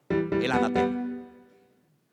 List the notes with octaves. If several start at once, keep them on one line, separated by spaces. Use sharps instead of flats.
E3 G3
E3 G3
G3 B3
G3 B3